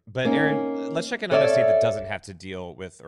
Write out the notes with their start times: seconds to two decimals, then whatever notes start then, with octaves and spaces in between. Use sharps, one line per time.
0.25 A#3 C#4 D#4
1.31 A4 C#5 D5 E5 F5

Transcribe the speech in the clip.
But, Erin, let's check in on a state that doesn't have to deal with a